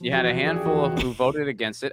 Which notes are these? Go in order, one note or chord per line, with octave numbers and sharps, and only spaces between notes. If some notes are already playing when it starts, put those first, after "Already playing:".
Already playing: F3
E3 F#4
D4
G#4
G4
E3 F#4
F#4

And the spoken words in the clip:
You had a handful of who voted against it.